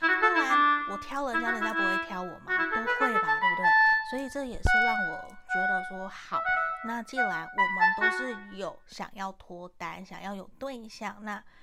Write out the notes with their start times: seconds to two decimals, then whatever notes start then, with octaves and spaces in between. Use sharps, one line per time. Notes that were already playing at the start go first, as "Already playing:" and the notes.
0.03 E4
0.08 F#4
0.22 A4
0.36 E4
0.50 D4
1.34 E4
1.47 F#4
1.61 E4
1.75 E4
2.49 F#4
2.59 E4
2.72 A4
2.87 B4
3.01 A4
3.15 A4
3.27 A5
3.42 B5
3.63 A5
4.67 F#5
5.50 F#5
6.34 E5
6.45 F#5
6.56 E5
7.17 F#5
7.59 B5
7.80 A5
8.01 F#4